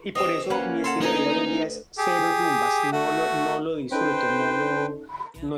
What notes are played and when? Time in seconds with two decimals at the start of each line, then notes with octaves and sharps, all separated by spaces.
0.15 E3 C4 G4 D#5
0.50 A#3 C#4 B4 F5 F#5
0.84 A4 F#5 A#5 C6
1.01 D2 D#4 B4 D#5 G#5 A#5
1.99 G4 G#4
2.92 A3 F#4
3.92 C#4 D#4 A4 B4 C5 G5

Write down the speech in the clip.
y por eso mi estilo de vida hoy en día es cero rumbas, no lo, no lo disfruto, no, lo, no